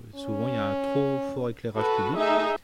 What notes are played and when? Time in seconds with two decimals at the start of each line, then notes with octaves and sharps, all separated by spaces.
0.15 C#4
1.76 F#4 A4 B4
2.17 A3 D#4 G#4 E5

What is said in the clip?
souvent il y a un trop fort éclairage public.